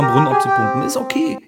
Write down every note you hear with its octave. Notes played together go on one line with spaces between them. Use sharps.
G4 A#4 A#5
A#4 A#5
G4 G#4 G#5
G4 G5
C4
C4
C4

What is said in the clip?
einen Brunnen abzupumpen. Ist okay,